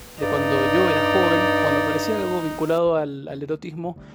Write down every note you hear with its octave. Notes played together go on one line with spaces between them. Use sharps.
G2 D#4 D5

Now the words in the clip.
de cuando yo era joven, cuando aparecía algo vinculado al, erotismo,